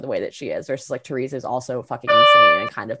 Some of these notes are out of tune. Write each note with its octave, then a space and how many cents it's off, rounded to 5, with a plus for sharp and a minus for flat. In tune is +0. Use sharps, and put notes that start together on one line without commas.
D5 +5